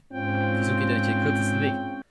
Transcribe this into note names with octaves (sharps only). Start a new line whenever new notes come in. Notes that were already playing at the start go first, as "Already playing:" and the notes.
G#2 C4 C#4 F4 G5